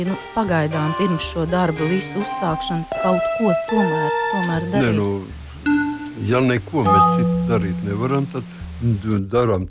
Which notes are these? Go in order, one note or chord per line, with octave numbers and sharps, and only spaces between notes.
G4 A4 A#4
D4 F4 G4 D5
G#4
D3 A#4
C4 G5
E5
A#4 A5
D4
F3 B4 G#5 D#6